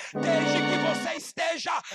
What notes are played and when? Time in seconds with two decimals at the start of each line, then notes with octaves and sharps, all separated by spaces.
0.15 D3 G#3 B3 C4 D5 F#5 A#5 C#6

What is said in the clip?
desde que você esteja